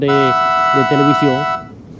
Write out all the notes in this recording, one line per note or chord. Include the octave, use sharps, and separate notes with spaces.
E5 F#5 B5 E6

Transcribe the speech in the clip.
de, de televisión,